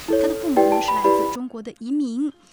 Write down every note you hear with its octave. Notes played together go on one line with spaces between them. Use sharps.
E4 A4 C#5
E4 G4 B4 D5 G5
A5
B5
E4 G4 B4 D5 B5